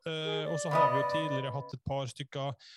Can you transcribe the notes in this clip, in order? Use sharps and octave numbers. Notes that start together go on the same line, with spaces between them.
G#4
D5
C#3 B3 D#5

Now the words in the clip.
Eh, Og så har vi jo tidligere hatt et par stykker